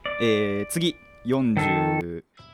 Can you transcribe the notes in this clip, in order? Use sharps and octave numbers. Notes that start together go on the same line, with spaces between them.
D5
D#3 A4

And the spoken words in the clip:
えー次40